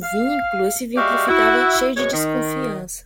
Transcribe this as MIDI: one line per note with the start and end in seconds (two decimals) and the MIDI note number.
0.03 0.75 77
0.96 1.25 56
0.96 1.25 66
0.96 1.25 67
0.96 1.25 74
0.96 1.25 76
0.96 1.25 77
1.28 1.87 64
1.28 1.87 66
1.97 2.10 42
1.97 2.10 47
1.97 2.10 56
1.97 2.10 73
2.12 2.77 51